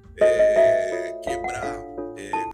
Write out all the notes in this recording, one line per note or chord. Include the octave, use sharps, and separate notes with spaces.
F#4 A4 C5 D#5
D#5
F#4 A4 C5 E5
F4 A4 C#5
F4 A4 C#5 F5
F#5
D4 F4 A4 C#5 F5
D4 F4 A4 C#5
E4 A4 A5